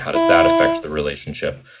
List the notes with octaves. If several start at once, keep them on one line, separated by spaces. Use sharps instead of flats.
E4